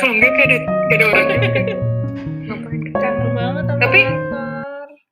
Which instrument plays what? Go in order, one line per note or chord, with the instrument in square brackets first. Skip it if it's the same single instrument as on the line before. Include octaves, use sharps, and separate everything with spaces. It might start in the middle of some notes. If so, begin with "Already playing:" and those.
[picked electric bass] C4 [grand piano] D#5
[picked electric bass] D#3
[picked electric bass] F#3 [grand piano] D#5
[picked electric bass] D#3
[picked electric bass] C4 [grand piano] C#5
[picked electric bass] A#2
F#3
A#2
C#4
D#3
A#3
D#3
[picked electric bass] G#3 [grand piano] C#5
[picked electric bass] A#2
F3
A#2
[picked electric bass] C#4 [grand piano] C5
[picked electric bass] D#3
A#3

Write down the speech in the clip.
kalau enggak kayak ada, kayak ada orang juga. Ngapain ke Kangen kantor? banget sama Tapi- kantor.